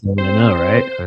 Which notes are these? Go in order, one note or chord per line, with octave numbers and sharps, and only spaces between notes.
C4 C5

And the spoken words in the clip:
thing i know right i